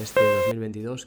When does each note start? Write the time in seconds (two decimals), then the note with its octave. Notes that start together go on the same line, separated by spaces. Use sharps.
0.17 C5